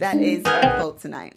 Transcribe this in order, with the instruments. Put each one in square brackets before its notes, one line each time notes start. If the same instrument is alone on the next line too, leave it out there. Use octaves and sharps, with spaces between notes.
[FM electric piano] G#3 D4 D#4
[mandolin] B3 [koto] D#4 G#4 A#4 [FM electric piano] D#6 F6 G#6
[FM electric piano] A#1 G#5 [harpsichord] C4